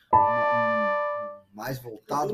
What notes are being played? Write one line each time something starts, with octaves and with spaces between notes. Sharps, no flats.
D5 A5 B5